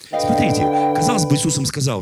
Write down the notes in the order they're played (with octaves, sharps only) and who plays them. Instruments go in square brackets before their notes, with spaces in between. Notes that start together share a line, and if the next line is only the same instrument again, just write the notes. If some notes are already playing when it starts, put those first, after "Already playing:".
[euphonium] D3 [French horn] B4 [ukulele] D#5 F5 [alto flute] G5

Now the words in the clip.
Смотрите, казалось бы, Иисус им сказал,